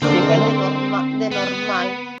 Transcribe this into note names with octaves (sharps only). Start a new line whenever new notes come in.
D3 A#3 C4 D4
B3